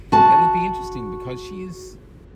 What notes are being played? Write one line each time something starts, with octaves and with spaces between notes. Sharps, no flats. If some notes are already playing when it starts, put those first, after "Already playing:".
F#4 A5